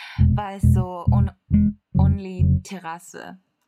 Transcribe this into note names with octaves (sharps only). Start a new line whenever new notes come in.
F1 E2 B2 G#3
F1 E2 B2 G#3
F1 E2 B2 G#3
F1 E2 B2 G#3
F1 F2 C#3 F#3
F1 F2 C#3 F#3